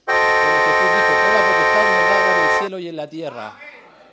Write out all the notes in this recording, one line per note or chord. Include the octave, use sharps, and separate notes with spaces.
F#4 A4 C5 D#5 G5